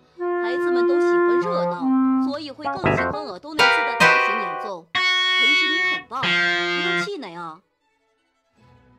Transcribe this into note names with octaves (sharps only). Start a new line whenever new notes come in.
F4
F3
C4
C#4 F5 G#5
G1 D2 B2 E5 G#5 A#5
F2 F#4 C5 E5
G#4
G4 A#4 B4 F5 F#5
F#4 G4 B4 C5 D#5
F#4
F3